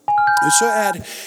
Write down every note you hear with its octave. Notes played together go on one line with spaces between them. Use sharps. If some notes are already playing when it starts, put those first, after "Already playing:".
G#5
F6
G6
B5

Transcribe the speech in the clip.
Så är,